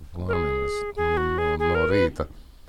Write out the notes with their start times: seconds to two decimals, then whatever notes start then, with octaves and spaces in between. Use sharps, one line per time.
0.28 A#4
0.33 G#4
0.96 G#4
1.17 F#4
1.38 G#4
1.59 G#4
1.75 A#4
1.91 B4